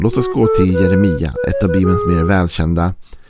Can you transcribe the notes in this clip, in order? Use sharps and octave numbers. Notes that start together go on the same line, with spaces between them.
F#4
A4
A4
B4
B4
C#5
B4
G#4